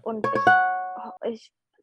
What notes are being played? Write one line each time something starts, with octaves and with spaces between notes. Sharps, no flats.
C#5
C#5
F#5